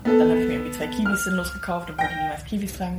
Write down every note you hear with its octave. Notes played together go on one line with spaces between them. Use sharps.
B3 A4
F6
G5 A#6